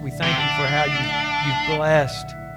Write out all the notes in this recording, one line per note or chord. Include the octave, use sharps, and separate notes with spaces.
C3 G4
D4